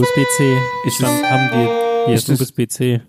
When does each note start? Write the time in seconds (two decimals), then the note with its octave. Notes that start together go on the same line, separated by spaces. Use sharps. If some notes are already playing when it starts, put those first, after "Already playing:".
0.03 B4
1.05 D4
1.23 G5
1.51 A#3